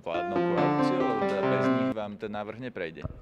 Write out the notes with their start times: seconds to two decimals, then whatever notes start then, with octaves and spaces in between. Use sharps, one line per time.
0.14 F4
0.36 F3
0.58 D3
0.79 C4
1.00 G4
1.21 G3
1.43 C3
1.64 C4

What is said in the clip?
vládnou koalíciou, lebo teda bez nich vám ten návrh neprejde?